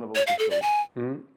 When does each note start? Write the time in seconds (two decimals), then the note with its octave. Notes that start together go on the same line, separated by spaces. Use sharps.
0.15 C#5
0.27 F5
0.39 A4
0.50 D5
0.62 G#5